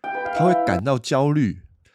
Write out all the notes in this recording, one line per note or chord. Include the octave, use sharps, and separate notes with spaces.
G5
B4
F5
E4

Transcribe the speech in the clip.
他会感到焦虑，